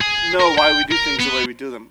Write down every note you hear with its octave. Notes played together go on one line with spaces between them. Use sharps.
G#4
A#4 A#5
G5
A#4
B3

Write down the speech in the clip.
know why we do things the way we do them.